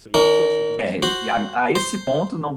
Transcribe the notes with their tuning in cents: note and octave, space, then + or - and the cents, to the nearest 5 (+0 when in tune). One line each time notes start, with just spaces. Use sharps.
D#3 -5 C#4 +45 A#4 +0
F#4 +0 C5 +0
C5 -5 C6 +0